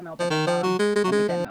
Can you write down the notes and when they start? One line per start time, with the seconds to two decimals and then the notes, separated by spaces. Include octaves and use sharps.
0.19 F3
0.30 D#3
0.47 F3
0.63 F#3
0.79 G#3
0.96 G#3
1.04 F#3
1.12 G#3
1.28 F3